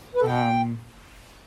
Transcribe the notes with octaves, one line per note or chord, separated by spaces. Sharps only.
B4
A4
G5